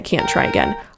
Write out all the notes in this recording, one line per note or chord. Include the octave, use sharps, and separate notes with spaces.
A#4 G5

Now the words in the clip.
can't try again.